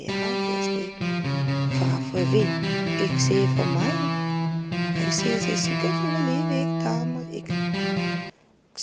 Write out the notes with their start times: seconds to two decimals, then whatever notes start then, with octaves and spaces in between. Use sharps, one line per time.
0.09 G3
1.01 F3
1.24 C#3
1.48 C#3
1.71 C3
2.16 C3
2.40 E3
2.63 G3
2.86 E3
3.10 C3
3.32 C3
3.56 C#3
3.80 E3
4.72 F3
4.95 E3
5.18 G3
5.41 F3
5.64 E3
7.50 F3
7.74 G3
7.97 F3